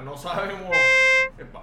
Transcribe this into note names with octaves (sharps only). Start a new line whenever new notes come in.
C5